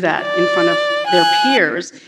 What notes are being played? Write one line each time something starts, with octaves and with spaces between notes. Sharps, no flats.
D5
G#5 F#6